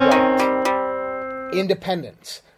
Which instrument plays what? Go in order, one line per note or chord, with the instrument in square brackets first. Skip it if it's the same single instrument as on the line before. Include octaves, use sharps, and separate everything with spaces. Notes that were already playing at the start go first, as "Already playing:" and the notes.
Already playing: [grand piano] C4 [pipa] C#4
[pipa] D#3
G3
G3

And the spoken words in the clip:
right independents,